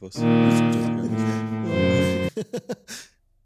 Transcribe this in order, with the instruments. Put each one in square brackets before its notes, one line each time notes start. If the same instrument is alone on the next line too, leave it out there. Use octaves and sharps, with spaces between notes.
[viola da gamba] A#2 D#3
A2
F#2 C5